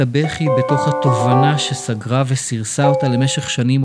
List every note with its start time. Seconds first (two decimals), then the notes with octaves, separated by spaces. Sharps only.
0.24 F#5
0.46 C5
0.69 D4
1.06 F#4
1.19 B3
1.31 G4
2.83 C5 G#5